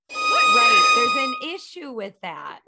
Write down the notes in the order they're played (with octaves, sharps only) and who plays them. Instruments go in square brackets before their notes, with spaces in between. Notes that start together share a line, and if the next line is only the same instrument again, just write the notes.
[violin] D#6 D#7